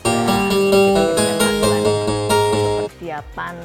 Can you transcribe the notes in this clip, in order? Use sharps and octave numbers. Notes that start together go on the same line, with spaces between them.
A#2 G4
G3
G3
G3
E3
G#3 G#4
G#3 A#4
G#2 C5
G#2
G#2
G#2 A#4
G#2